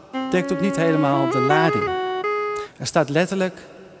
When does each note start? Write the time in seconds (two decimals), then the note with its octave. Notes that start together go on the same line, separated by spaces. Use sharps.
0.14 C4
0.39 C#4
1.13 E4
1.31 G#4
1.50 F#4
1.68 G#4
1.81 G#4
1.87 F#4
2.24 G#4